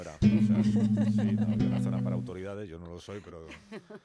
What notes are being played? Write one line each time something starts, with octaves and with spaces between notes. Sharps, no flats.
A2 C3 G#3 A3
B2 G3 B3